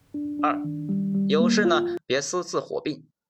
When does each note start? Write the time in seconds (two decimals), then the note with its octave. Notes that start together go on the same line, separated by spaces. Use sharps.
0.14 D4
0.39 D4
0.64 D#3
0.89 G3
1.14 G3
1.40 A#3
1.65 F4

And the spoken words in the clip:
二，有事呢别私自火并，